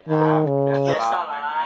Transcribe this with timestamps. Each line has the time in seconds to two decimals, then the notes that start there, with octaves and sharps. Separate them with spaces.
0.09 D#3
0.47 C#3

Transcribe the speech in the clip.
Ya biasa Biasa lah